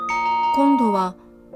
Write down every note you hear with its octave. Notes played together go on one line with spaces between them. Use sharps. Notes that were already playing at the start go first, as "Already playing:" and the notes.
Already playing: D#6
A#5 C#7
A#5
A#5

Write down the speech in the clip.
今度は